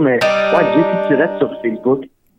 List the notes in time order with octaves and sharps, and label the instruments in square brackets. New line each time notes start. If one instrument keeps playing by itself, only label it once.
[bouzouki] G3 D4 D#4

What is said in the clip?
Mais ouais, JC Surette sur Facebook euh,